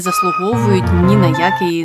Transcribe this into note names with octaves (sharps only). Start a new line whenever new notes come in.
D#6
A#2
F2
C3
A5